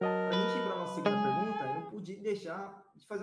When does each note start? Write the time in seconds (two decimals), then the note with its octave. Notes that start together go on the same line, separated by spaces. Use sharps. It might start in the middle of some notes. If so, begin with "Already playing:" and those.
0.01 F#3 A#4 D#5 A5
0.33 B4
1.06 G#3 G#4 G#5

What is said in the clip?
para a gente ir para a nossa segunda pergunta, eu não podia deixar de fazer